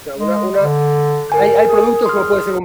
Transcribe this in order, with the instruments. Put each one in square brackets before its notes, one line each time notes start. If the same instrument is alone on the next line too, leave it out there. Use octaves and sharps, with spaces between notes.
[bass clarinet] G#3
D3
[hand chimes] A#4 G#5 G6
[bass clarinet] G#4
[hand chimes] C6 F6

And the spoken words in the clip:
sea, una, una, hay, hay productos como puede ser un